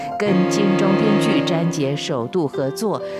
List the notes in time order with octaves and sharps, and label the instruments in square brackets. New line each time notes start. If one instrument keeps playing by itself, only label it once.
[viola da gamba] D#3 F3 C#4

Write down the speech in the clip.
跟金钟编剧詹杰首度合作，